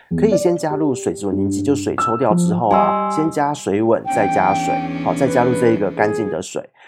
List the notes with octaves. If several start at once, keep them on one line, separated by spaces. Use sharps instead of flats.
E2
D5
G4
G2
E6
F3
G3 D#5 G#5 C6 E6
E2 C#4 D4 G5
B4
G#4